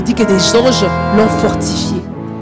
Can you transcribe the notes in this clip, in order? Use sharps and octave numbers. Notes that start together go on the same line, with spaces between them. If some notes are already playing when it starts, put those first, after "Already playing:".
G#3 E4 A#4
E3 A#3 C5 F5